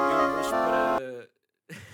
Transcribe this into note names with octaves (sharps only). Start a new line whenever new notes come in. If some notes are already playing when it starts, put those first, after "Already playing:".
Already playing: C#4 F4 G#4
E5
D#5
D5
D#5
A3 C4 F4 D5
C5